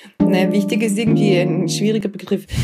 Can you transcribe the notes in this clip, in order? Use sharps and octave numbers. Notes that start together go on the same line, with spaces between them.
F3 G3 G#3 D4
D#3 A#3 C#4 D4 F4